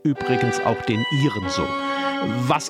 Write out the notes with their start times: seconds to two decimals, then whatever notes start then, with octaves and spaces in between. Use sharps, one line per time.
0.17 B3 G4
0.93 B5
1.43 C#4 C#6